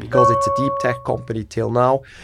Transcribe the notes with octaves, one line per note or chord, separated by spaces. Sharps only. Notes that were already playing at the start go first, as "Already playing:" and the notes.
C#5 C#6